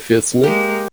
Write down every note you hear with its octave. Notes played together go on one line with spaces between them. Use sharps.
G#3 A#3 G4